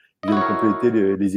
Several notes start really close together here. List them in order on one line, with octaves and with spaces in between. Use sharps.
D#5 E4 F#4 C#5 A#4